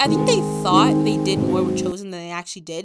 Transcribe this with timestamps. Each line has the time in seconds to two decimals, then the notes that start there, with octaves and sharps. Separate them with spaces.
0.05 D#3 G#3 C4 D#4
0.70 D#3 G#3 C4 D#4
1.36 G#2 F#3 C4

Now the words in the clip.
I think they thought they did more with Chozen than they actually did.